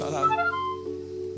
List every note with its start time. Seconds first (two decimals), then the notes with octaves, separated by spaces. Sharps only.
0.22 E6
0.30 A5
0.37 F5
0.44 F6
0.52 C6